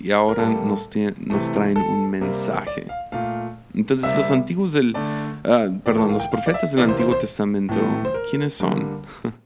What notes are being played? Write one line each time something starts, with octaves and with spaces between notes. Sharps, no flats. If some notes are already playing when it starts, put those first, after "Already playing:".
A#4
A2 G3 A#3 A4
C3 E3 A3
A4
C3 G3 A#3
D5
F5
A#2 A3 F5
C3 G3 A#3 E5
D3 A3 D5
A2 E3 A#3 D5
A4
F5
G5
F5
D5
E5
C3 E3 A#3 D5
C5
C5
C5
A2 E3 A3
C5
A#4
D3 G3 A#3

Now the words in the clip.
y ahora nos, nos traen un mensaje. Entonces los antiguos del, ah, perdón, los profetas del Antiguo Testamento, ¿quiénes son?